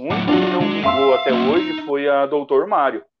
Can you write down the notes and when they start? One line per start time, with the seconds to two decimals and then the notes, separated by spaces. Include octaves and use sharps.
0.11 A2 F#3 F#5 D6
0.28 F#3 D4 F4 F#4
0.61 G#3
0.84 E5 F5 C6 E6
1.29 A#3 C#4
1.57 D#4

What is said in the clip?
O único que não vingou até hoje foi a Doutor Mario,